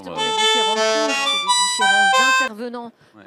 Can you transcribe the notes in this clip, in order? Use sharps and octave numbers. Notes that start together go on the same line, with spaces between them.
A4
A4
A3
C#4
D6
B5
G5
C5